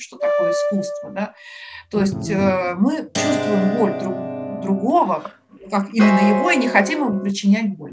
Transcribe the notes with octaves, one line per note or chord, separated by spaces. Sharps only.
D5
G#1 D2 F#3
F2 A2 C#3 F3
G#1 E3
F#2 A2 D3 B3
G#2 C3 G#3 D4
F#4 C5 C#5 D#5 E5 G#5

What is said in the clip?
«Что такое искусство?». Да. То есть э, мы чувствуем боль друг, другого, как именно его, и не хотим ему причинять боль.